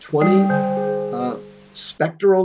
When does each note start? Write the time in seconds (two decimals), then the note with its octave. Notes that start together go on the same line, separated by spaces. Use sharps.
0.22 G3 G5
0.49 D3 C5
0.77 G#4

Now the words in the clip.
20 uh, spectral